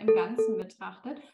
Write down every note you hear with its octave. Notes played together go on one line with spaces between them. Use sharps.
A4
A4